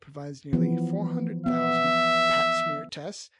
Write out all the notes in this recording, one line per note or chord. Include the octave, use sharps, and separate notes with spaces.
E3 F3 B3
B3 E5